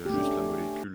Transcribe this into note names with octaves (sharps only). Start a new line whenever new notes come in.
A3 C#4 D4 G4